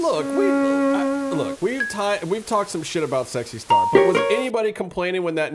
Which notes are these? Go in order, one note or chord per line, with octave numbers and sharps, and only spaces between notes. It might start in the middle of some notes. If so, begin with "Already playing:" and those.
C#4
G#6
A#5
G4 A#4 C#5
A#4 C5 C#5